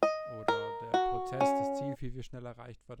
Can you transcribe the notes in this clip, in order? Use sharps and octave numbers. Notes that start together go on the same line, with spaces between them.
D#5
A#4
F#4
C#4